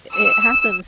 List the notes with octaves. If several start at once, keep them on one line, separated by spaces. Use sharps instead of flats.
E6